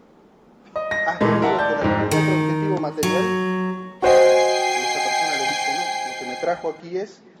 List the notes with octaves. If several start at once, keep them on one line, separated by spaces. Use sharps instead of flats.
D#5
A#6
A#2 E3 G#3 A3
A#4 E5 F#5 A5
D5 A5 G6
F2 G#2
D#3
F#3
F#4 C5 D#5 G5 G#5 C7